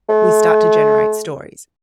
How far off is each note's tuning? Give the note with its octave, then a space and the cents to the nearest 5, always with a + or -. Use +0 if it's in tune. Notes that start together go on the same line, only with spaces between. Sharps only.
A3 -40